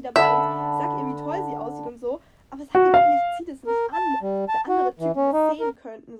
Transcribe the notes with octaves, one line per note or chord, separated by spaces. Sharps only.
D3 E5 B5
F#4
F5
A#4
A5
G3
A5
F#4
E3
C#4
D#4
A#4